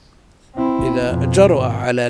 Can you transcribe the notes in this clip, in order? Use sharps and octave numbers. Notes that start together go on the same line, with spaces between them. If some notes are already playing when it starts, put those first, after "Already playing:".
C4 E4
F2 B2
G#1